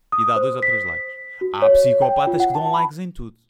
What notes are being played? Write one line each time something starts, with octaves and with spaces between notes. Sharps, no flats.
D#6
C5
B6
F#4
C#5
G5
F4
F#5
A5
B5